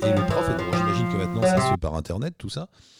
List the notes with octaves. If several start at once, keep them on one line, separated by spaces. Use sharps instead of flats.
F#3
F3
E3
F3
F3
F#3
C3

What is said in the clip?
Et le prof. Et bon, j'imagine que maintenant ça se fait par internet tout ça.